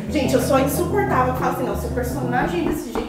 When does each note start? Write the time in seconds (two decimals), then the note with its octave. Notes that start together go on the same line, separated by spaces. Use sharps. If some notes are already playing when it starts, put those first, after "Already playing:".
0.08 E2
0.25 C3
0.41 E2
0.58 D#3
0.74 E2
0.90 C3
1.07 E2
1.23 C3
1.40 F3
1.56 F3
1.73 D2
1.90 C3
2.06 C3
2.23 F3
2.39 D2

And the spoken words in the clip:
gente, eu sou a insuportável que fala assim, não, se o personagem é desse jeito,